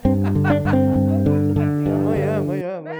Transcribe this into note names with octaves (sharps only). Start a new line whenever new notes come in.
G2 C4
D3
D4
G2
C4
G2
D3
D3
G2
D3